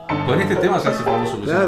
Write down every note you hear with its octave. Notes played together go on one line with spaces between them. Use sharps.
G1 D3 D#4 A5 C6 C#7
F#4 A4 A#4 C5 C#5
A3 C#5 D#5 D#6 E6 A6
G4 G#4 C#5 E5 G5 A5